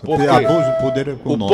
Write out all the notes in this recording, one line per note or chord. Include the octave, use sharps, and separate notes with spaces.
G#5
G5
C5
F#5
E5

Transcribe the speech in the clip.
Por quê? Abuso de poder O econômico.